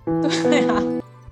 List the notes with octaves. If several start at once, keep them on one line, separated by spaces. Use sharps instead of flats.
E3
B3